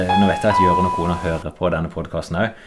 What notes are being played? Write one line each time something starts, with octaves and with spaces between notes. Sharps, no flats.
G#5
B5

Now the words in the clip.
nå vet jeg at Jørund og kona hører på denne podkasten òg.